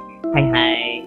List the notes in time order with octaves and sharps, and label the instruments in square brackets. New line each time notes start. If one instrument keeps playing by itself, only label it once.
[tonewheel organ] E4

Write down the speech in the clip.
Hai hai.